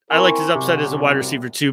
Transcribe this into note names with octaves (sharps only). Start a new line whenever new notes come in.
C4 E4 A#4 G#5 C6 C#6
C2 F#2 C3